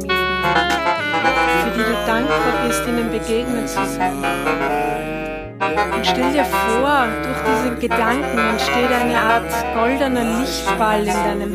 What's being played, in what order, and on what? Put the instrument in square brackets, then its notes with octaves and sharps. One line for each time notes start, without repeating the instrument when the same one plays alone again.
[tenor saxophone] F#4
[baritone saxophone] F3
[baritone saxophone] E3 [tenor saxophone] F4
[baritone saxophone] E3
[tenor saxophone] E4
[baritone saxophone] F3
[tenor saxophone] D4
[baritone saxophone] E3
[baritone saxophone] E3 [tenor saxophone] C4
[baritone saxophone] E3
[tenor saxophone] B3
G3
A3
G#3
G3
G#3
[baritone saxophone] D#3
[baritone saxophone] E3 [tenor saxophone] A3
[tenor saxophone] G3
G3
F3
E3
[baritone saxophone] G3
F#3
[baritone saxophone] E3 [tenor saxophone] F3
[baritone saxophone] D#3 [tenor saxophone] E3
[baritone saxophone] C#3
[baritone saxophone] D3 [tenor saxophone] D#3
[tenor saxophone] D#3 [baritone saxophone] G3
[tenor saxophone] D3 [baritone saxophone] G#3
[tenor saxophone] C3 [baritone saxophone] G3
[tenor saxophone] C3 [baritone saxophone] F#3
[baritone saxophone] F3
F#3
G3
[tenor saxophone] D3
[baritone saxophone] A3
[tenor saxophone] D3 [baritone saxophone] A#3
[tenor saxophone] C#3 [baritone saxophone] B3
[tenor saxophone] C3 [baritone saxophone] C4
[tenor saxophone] D3
[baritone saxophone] A#3
[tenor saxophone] C3
[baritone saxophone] C4
[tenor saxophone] C#3 [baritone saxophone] B3
[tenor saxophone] D3 [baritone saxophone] C4
[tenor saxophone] D#3 [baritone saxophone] B3
[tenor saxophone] G3 [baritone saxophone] A#3
[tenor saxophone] F#3 [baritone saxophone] A#3
[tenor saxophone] E3
[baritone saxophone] A#3
[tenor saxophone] D#3 [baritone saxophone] B3
[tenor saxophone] E3 [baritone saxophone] A#3
[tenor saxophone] D#3
E3
[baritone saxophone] G3
F3
F#3
[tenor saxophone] E3 [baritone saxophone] F3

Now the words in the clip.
Leben haben, für die du dankbar bist, ihnen begegnet zu sein. Und stell dir vor, durch diese Gedanken entsteht eine Art goldener Lichtball in deinem